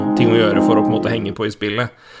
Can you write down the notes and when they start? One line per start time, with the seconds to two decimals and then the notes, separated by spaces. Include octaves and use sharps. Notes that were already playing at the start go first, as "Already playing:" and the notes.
Already playing: G#3 C4 D#4
0.17 F3
0.51 G#3 C4 D#4
0.87 F2